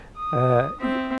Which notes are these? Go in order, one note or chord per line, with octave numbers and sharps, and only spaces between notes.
D#6
C4 E5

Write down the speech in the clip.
äh,